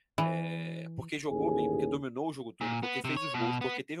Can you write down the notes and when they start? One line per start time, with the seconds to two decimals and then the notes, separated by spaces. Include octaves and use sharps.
0.18 E3
1.30 A1 D#2 G#4
2.61 A#2
2.83 B3
3.04 C3
3.17 C#5
3.34 B2
3.61 B3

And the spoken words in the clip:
é, porque jogou bem, porque dominou o jogo todo, porque fez os gols, porque teve